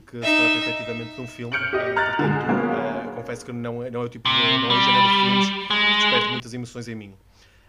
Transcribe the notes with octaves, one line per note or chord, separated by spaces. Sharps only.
D#4 E5
F6 G6 C#7 D7 F#7
G4 D#5
A#5 F6 F#6 A6
D3 G#3
F#3 G#3 A#3 B3 C#4 F4
C3
G3
G#3